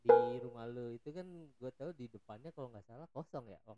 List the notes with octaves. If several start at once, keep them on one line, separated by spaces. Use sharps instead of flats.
A#4 B4 G#5